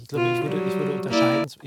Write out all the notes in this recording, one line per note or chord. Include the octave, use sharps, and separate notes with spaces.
B2 F4
F#3 G3
A#3 E4 D5